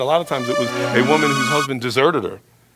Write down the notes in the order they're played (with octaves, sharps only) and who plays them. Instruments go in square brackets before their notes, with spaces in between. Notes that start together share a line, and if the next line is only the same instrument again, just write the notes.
[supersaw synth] D5
B2 C#4 F6
[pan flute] A3 [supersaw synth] C#6 D#6 F#6